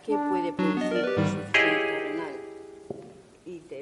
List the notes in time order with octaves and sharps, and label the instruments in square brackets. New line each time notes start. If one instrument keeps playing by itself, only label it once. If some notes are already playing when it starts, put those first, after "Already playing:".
[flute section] D4
[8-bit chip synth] F#3 D4 F#4
B3 D#5
A#4 D5
G4 B4
G#2 D#3 G3
[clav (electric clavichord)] E4 G4 G#4 C#5 D#5 F5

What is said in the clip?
qué puede producir insuficiencia renal y te